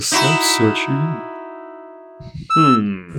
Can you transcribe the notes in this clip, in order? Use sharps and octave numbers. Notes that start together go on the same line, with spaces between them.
D#4 E4 F#4
E6